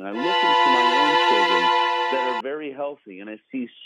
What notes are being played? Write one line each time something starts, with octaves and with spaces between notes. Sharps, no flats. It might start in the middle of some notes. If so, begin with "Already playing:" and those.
F4 B4 A5 B5